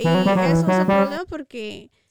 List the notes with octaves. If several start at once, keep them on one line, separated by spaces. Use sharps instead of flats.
E3
F#3
G3
F#3
E3
F#3
G3